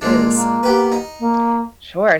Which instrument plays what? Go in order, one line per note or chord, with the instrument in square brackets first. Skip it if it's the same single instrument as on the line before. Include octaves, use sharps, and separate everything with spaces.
[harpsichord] A#2 G#3 D4
[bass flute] A#3
[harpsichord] B3 G4 B4
D#4
[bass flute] A#3